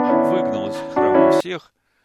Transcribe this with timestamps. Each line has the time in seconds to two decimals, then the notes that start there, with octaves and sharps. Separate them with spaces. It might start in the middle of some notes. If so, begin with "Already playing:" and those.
Already playing: B3 D4
0.09 C#4 E4
0.96 D4 F#4
1.14 C#4 E4